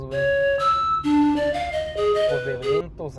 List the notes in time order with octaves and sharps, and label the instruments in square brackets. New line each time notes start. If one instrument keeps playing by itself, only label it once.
[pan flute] C#5
E6
D4
D5
F5
D#5
G#4
D#5
B4
G#4